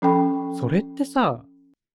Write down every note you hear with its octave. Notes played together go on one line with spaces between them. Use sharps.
F3 C#4 A4 G5 B5 C#6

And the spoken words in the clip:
それってさ、